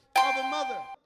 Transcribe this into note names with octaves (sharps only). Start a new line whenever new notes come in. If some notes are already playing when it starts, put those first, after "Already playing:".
G5 C6